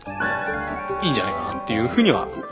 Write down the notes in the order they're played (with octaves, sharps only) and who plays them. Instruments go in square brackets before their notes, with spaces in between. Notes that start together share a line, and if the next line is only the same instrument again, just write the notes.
[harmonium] G3 [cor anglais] C#4 [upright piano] F#6 G#6 A6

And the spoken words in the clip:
いいんじゃないかなっていうふうには